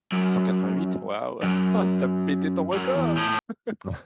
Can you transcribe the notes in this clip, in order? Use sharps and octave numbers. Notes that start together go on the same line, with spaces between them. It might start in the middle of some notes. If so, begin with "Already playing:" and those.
F#2
F#2
F#2
E2
A2